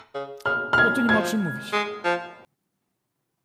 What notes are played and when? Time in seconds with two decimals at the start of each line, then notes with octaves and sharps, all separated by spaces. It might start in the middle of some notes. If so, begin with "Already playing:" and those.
0.14 C#3
0.46 C#3 F6
0.73 F6
0.77 D#3 G#6
1.09 F3 G#6
1.73 G#3
2.04 F3